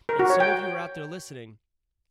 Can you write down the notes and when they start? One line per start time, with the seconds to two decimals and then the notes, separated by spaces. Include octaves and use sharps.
0.09 A#4
0.19 F#4
0.30 C#5
0.40 G5